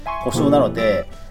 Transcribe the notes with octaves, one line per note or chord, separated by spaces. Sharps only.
E5 G#5 C6 C#6
B2 F3 A#3 E4 G4 A4
F#3 G#3 E6 A6 D7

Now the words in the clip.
故障なので、